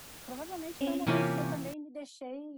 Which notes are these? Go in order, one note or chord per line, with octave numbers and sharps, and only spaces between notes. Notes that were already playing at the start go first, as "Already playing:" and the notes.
C4 C#4
C3 E3 A#3 C#4 E4 F4